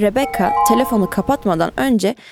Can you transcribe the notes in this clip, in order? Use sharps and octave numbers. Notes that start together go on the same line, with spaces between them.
A#4 G5
F5
A#4 G#5
C6
D4 C6
A#4